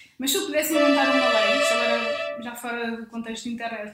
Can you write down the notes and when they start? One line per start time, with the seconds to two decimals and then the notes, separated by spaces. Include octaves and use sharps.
0.73 D5 E5